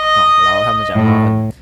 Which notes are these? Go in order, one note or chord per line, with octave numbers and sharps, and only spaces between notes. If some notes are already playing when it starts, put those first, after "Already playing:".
Already playing: D#5
A2